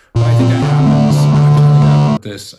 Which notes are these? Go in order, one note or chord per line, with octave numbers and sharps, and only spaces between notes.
A#2
C4
D3
A3
D3
D3
D3
A3